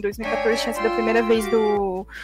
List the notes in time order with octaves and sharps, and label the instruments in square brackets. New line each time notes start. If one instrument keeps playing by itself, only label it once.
[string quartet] D4 C#5 E5 G5 G#5 A#5
F4 G5 C6 E6
F#4 G4 F5 D6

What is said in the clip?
2014 tinha sido a primeira vez do,